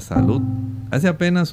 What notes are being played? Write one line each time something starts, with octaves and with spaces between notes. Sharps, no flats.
G#2 B2 C4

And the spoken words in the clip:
Salud hace apenas